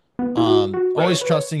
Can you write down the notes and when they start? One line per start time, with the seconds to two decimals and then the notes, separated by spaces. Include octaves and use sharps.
0.19 B3
0.37 E4
0.46 F#4
0.74 F#4
1.12 C#5
1.21 B4
1.31 C#5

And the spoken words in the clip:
Um, always trusting